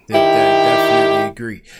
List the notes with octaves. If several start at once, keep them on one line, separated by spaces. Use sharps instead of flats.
D#3 E4 G4